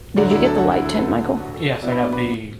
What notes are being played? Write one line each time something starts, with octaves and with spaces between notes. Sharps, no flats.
D2 D3 F#3 D4 D5
E4 E5
A4 A5
F#4 F#5
E4 E5
A4
B4
A4
F#4
A4
D4 D5
B2 F#3 B3 D4 E4 E5
B4 B5
D5 D6
B4 B5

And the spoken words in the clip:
did you get the light tint, Michael? Yes, I got the